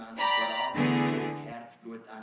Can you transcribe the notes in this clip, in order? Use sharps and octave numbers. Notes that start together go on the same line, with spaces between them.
D5 G5 A#5 B5
D3 E3 A3 B3 G#4